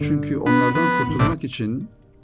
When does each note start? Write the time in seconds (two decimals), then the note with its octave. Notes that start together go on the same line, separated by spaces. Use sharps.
0.01 G1 D3
0.46 B3 D4
0.75 F3 B3
1.07 G#1 D#3
1.19 A#1 A2 C3 D4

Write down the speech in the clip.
Çünkü onlardan kurtulmak için,